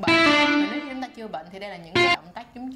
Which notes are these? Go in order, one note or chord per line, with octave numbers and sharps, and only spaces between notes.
E4
D4
F4